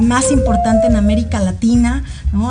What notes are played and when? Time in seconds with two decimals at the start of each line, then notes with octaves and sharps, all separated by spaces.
0.21 C5
0.29 B4
0.37 C5
0.46 F5
0.71 E5
0.88 D#5
1.04 D#5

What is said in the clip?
más importante en América Latina, ¿no?